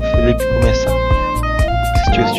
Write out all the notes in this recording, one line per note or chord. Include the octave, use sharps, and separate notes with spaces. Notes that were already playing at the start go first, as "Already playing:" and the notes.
Already playing: D#5
C5
D#5
F5
F5
G5
F5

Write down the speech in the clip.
Felipe começar. Assistiu esse